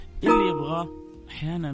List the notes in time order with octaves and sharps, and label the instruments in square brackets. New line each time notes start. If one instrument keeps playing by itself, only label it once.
[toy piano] D#4 F4 A#4 A#5 D#6